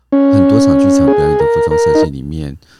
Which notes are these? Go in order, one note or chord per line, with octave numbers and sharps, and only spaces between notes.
C#4
G#4
A#4
A#4
D#4